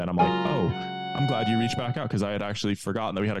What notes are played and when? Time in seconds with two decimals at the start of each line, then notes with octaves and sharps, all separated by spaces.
0.19 C#3 F#3 G#3 F4 G#4 A#4 G#5 A#5
0.72 F#5